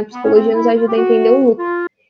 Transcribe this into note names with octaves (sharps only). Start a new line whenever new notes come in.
B3
C#4
C4
E4
F4
G4
F#4
F4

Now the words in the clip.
A psicologia nos ajuda a entender o luto.